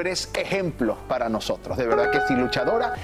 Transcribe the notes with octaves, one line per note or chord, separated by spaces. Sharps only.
G#4
F#5
F#5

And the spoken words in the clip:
eres ejemplo para nosotros, de verdad que sí, luchadora